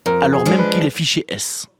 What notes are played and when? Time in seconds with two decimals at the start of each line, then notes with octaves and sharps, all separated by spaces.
0.06 F2 A#4
0.32 G#4
0.45 F3 G#3 D4
0.59 B4